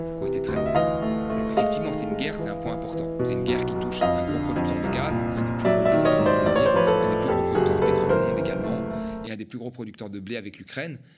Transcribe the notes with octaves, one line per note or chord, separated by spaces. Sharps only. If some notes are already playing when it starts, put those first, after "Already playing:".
Already playing: E3
C3
D2
D#5
E5
E3 D#5 F5
A3
A3
G#3 D#5 F5
D#3
G#3
E3
E3
E3
B2
B1
B1
F2 D#5 F5
D3
F2
C2
A#2
A#2
F#3 D5 E5
D5 E5
D#3
C#5 D#5
G#2
C5 D5
A1 D5
C#5
C5
F3 B4 C#5
A4 B4
A2
F2 G4 A4
F#1 F#4 G#4
C3 A4 B4
E3 A#4 C5
E3
A3
A3